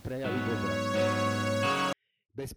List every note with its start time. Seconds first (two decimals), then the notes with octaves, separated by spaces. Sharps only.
0.24 G#2 F#3 B3 C#5
0.94 G#2 F#3 B3
1.63 C#3 F#3 A#3 D#4 F#4